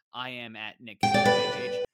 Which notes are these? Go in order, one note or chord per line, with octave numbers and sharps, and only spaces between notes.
G5
D5
B4